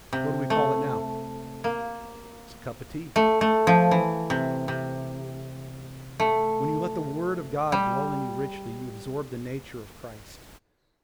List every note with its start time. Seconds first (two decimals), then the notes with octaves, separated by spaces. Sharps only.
0.13 C3
0.50 A3
1.64 A#3
3.16 A3
3.41 A3
3.67 F3
3.91 E3
4.30 C3
4.68 C3
6.20 A3
7.72 G3